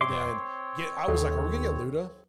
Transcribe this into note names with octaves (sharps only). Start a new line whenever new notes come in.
C4 C#5 E5 C6 D6
D#2 A4 E5 F#5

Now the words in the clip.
And Yeah. then get, I was like, are we gonna get Luda?